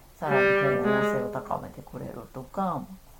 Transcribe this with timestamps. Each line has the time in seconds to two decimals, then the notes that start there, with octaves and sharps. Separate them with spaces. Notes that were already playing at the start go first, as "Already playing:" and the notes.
0.28 G3
0.84 G#3